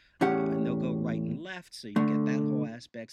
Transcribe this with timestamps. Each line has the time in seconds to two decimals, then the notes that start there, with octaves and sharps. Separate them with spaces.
0.21 E2 A2 C#4 G4 F#5
1.96 D3 A3